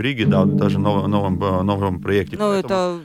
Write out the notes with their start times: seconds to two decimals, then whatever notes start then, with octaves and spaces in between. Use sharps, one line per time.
0.23 D3 G3 G#3 B3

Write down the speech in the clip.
Риге, да, даже в новом, новом, новом проекте. Ну, это,